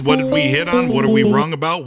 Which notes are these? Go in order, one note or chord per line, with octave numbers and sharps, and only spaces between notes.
C4
D4
B3
A3
A3
G#3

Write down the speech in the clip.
What did we hit on? What are we wrong about?